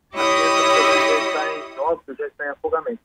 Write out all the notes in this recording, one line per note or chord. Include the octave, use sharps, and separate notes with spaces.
E4 G4 C#5 D#5 B5 D#6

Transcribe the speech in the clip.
a criança muitas vezes já está em óbito, já está em afogamento.